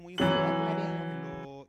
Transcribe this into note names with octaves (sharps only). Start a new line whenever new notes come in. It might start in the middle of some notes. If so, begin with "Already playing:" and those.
E3 F#3 F#7